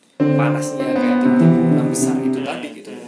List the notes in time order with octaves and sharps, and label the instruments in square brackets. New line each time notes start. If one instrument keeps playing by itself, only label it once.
[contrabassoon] D3 [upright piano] C4
[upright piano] C4
B3
B3
C3
[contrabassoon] E3
D3
C3